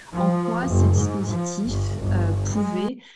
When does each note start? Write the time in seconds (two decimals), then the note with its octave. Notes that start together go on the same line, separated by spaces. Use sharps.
0.11 F3
0.65 F#1
0.96 G#2
1.30 F3
1.66 G1
2.00 G1
2.53 G#3